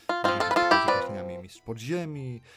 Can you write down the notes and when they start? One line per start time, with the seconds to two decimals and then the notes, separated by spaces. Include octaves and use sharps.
0.09 F4
0.24 F3 C4 F4
0.40 F4 A4
0.51 B4
0.56 F4 A4
0.71 E4 G4
0.88 F3 C4 B4 D5